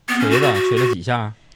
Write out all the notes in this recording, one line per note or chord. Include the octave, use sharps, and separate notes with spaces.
B3
C#4
F#4
F#4
F#4
F#4